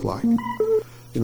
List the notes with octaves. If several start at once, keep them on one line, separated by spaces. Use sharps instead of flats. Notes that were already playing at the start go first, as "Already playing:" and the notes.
A#3
B5
A4